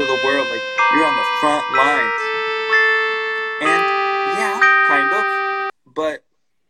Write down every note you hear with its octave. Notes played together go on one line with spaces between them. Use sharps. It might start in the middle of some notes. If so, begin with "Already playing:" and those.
Already playing: C5
B4 A#5 D6 G6 C7 D#7
A#4 E6 G6 B6 D#7
A4
C#6 E6 A6 C7
G4 D#6 G#6 B6 D#7 F#7
G4 D#6 G6 A#6 D7 G7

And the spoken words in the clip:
of the world. Like you're on the front lines. And yeah, kind of. But